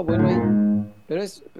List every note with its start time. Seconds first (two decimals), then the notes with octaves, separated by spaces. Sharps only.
0.08 A2
0.19 D3
0.30 A#2
0.41 G#2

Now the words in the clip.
bueno ahí. Pero es,